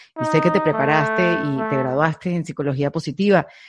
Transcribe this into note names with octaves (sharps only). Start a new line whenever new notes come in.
D#4
A3
A3